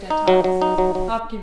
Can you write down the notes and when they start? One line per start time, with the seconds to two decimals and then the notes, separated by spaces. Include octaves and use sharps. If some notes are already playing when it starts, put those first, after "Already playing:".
0.10 D#4
0.28 F#3
0.44 F#3
0.62 D#4
0.78 F#3
0.95 F#3